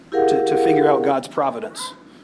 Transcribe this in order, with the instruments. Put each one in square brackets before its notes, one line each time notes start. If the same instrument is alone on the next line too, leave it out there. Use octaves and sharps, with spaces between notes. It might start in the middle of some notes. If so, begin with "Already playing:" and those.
[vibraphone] E4 G4 G#4 A#4 F5 F#5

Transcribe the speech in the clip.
to, to figure out God's providence